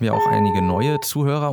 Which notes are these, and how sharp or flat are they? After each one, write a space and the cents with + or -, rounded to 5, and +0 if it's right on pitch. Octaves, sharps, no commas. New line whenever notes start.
G#4 +5 A5 +25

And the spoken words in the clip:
wir auch einige neue Zuhörer